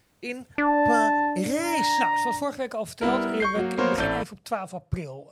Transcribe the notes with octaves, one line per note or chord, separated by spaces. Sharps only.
D4 A5
A#5
G3 B3 E4 A#4
C#6 G6 C7
F#3 A#3 F#4
F#3 A#3 B3 A#4 C5 C#5
A1 A2 E4 D5 G6